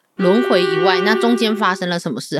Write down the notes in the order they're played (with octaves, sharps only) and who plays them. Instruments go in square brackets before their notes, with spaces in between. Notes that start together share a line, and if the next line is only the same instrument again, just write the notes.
[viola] F#4 G4